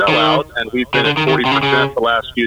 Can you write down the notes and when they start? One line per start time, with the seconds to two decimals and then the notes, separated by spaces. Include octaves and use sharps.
0.08 D#3
0.94 C#3
1.05 D3
1.17 D#3
1.28 D#3
1.45 C3
1.51 C#3
1.63 C#3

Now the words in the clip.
sellout, and we've been at 40% the last few